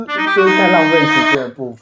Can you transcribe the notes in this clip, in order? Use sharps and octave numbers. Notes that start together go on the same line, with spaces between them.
D4
D#4
G4
F#4
D#4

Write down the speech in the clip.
就是太浪费时间的部分。